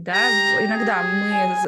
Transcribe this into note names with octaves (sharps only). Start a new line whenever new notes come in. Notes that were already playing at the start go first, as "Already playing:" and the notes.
G4 A#5
G#4
G#5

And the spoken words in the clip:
да. Иногда мы